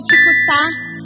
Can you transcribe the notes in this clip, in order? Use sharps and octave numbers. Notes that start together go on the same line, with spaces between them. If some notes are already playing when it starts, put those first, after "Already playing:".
A6 B6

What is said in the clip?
te custar